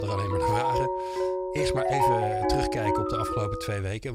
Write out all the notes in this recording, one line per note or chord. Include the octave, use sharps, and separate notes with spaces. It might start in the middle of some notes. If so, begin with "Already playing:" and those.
Already playing: E4 B4
B5
C#6
E4 B4 B5
A#5
G#5
A#5
F#4 C#5
F#4 C#5
F#4 C#5
E5
F#5
G#5
F#4 C#5 A#5
G#5
F#5
F#5
D#4 F#4 C#5 G#5
F#5
G#5
D#4 F#4 C#5 A#5
E6
D#6
E6
D#6
E4 B4 D#6